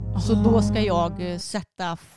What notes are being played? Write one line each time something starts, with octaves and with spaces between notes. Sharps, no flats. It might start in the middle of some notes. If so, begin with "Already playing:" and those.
Already playing: A#1 G#2
G#3
G3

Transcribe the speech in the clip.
Så Aha. då ska jag eh, sätta